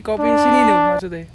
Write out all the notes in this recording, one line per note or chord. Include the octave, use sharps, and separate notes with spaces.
D4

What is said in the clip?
kopi sini nih maksudnya.